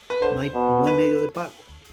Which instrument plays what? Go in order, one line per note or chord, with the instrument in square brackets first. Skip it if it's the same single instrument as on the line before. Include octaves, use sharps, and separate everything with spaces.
[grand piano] B4
[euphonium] D3 [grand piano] C5
[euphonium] B2
[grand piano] B4